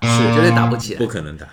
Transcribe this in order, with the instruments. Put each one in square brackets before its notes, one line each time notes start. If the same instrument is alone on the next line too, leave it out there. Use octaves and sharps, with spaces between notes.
[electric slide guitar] A#2